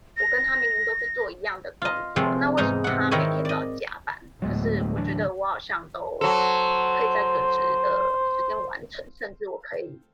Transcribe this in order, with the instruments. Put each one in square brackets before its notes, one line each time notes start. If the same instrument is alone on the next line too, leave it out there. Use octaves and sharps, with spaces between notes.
[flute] A#6
[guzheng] F4 D#5
C3 F3 G#3 A3 C4
E2 G#2 D#4 A#5
C3 F#5
D#3 C4 D#4 E4 C#5 D#5
D5 D#5
[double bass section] D2 A2 [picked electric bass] F#3 G#3 B3
[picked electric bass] E3 F#3 D4
[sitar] F#3 A4 [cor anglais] C5